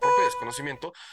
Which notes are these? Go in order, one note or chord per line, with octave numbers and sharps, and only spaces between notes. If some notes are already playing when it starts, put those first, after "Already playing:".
B4